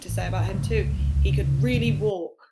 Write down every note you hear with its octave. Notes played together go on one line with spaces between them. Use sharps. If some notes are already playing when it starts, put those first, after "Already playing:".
A1
A1
G#2
C#3 F#3 A3
C#2
C#2
C#2
C#2
C#3
C#3
C#3
G#2 D3 F#3